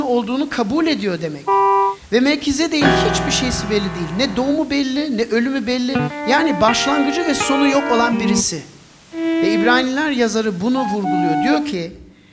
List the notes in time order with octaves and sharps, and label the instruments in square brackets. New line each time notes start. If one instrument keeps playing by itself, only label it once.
[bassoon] G4 [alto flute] B5
[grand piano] B1 E3 F#4 G4 D#5 G#6
[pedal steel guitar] D3 B3
D4
G4 A#4 F5
G#4 A#4 D5
D4 E4 A#4
G3 A#3
[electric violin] E4
[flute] G#5
[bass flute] D4 [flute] F#5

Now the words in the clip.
olduğunu kabul ediyor demek. Ve Melkizedek'in hiçbir şeysi belli değil. Ne doğumu belli, ne ölümü belli. Yani başlangıcı ve sonu yok olan birisi. Ve İbraniler yazarı bunu vurguluyor. Diyor ki,